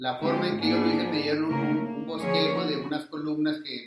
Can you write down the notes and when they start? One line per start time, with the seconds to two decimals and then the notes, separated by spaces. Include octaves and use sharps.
0.21 D3 G#3 C4 G4
0.57 G#2 A#3 B3 D4 G#4
1.50 C#3 A3 A#3 A#4
1.83 A#3
2.21 D3 F3 A#3 C#4 G#4 C#5
2.55 F#4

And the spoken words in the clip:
la forma en que yo lo hice me dieron un, bosquejo de unas columnas que